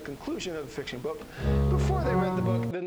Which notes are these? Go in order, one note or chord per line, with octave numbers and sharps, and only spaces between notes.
C#2
F#3
A#2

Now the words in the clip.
conclusion of a fiction book before they read the book, then